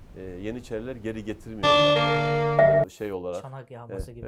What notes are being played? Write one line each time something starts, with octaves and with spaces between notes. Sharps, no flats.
D3 D4
A#3
E5